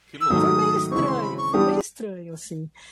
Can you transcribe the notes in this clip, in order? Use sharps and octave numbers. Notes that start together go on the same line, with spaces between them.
E6
G#2 D#3 F#3 A3 D#6
C#3 E3 G#3 C4 C#6
C6
B5
C#6
E3 G3 B3 D4 G4 D#6